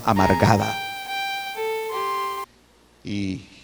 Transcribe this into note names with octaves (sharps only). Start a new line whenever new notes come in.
G#4 A#5
G5
G5
A4
G4 C6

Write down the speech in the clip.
amargada. Y